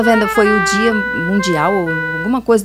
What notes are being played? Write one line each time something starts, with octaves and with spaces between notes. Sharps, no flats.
B4
A#4
A4
G#4
G4
B4
B4
C5
B4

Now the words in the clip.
vendo, foi o dia mundial, ou alguma coisa